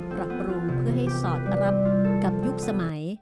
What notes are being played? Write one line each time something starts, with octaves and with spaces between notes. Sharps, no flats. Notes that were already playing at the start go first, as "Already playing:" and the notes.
Already playing: F3 F4 A4
C4
B3
F4
C3
E3
G4
B4
G3
C4
F4
A4
F3
C4
B3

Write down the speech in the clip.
ปรับปรุงเพื่อให้สอดรับกับยุคสมัย